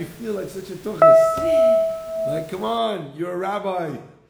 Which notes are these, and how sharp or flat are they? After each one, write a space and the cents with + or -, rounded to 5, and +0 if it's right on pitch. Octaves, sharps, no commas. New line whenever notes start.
E5 -20